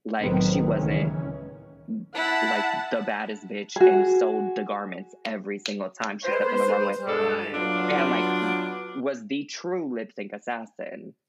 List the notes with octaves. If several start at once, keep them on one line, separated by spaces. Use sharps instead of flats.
C2 A2 D#3 F#3 B3 C4
C#2 A#2 D#3 E3 G#3 C#4
E4 F#5 A5
F#4 G#4
B4 C5
G2 B2 G#3 A4 D5
F#3 B3 D4 F4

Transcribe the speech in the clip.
Like she wasn't like the baddest bitch and sold the garments every single time she every stepped on the runway. Time. And like, like was the true lip sync assassin.